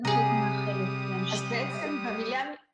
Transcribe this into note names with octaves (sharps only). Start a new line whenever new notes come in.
C3 G3 G4 G#4 A#5 D#6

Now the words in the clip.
מה שהייתי מאחלת לאנשים. אז בעצם במילה